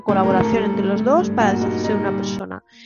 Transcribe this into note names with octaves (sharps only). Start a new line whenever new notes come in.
A2 G4
A#4
A2
A4
G3
A2
A3
G2
A#2 F#4
G3 D#4
G3 D#4
G3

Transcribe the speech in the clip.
colaboración entre los dos para deshacerse de una persona.